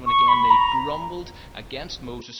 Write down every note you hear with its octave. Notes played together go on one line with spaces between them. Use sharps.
C#6
B5
A#5